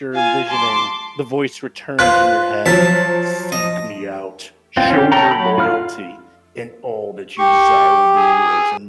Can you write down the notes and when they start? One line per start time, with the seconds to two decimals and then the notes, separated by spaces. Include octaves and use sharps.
0.12 F4 F5 G#5
0.49 A5 C6 D6
1.99 F4 B4 C5 F#6
2.66 F3 F#3 E5 A5
3.52 D#5
4.77 C4 F4
4.90 C#4 G4
5.12 A4 C#5 G5 A#5
5.31 F#3 B5
5.58 F4 F5 F6
7.38 G4 C#6
8.17 G#4